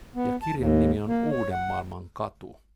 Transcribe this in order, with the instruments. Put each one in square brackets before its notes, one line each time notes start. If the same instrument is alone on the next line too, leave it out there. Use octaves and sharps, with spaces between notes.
[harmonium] B3
A5
D#2
A#3
C#5
F#5